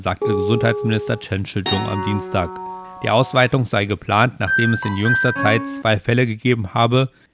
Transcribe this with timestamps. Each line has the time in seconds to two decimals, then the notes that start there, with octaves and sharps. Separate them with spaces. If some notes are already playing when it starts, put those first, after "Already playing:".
0.22 G#4
1.66 F#3 A#5
4.47 G6
4.82 B5
5.05 G6
5.36 C#4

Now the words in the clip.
sagte Gesundheitsminister Chen Shih-chung am Dienstag. Die Ausweitung sei geplant, nachdem es in jüngster Zeit zwei Fälle gegeben habe,